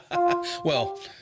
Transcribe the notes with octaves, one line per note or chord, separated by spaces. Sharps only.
F4
G4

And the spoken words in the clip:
well,